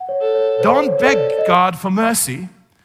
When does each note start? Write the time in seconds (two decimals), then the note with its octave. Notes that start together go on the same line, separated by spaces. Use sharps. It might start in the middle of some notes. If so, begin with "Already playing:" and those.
Already playing: F#5
0.09 C#5
0.21 A4
0.35 C#5
0.60 C5
0.87 C#5
0.99 A4
1.13 D5
1.39 D#5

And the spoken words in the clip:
Don't beg God for mercy